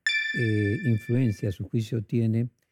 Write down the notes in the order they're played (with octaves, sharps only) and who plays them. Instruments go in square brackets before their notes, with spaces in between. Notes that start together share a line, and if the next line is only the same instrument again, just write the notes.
[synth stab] A6 D7